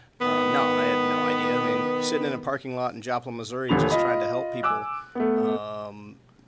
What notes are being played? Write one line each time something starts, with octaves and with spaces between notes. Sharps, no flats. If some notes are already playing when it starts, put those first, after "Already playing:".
D#3 B3
D#1 A1 D3 B5 F7
F4 D#5 B5
G#5 D6 E6 F#6
A3 B3